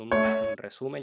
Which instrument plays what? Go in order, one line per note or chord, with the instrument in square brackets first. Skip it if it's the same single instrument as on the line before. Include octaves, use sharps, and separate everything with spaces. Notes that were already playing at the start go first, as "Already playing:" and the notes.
[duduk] A3 [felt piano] C#5